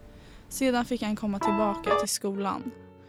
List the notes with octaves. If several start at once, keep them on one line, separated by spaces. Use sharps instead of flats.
E4 A5
G#4 D5